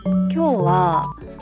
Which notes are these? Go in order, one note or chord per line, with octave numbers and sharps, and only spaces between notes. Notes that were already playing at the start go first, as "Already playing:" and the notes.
F#3
D3
B5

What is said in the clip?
今日は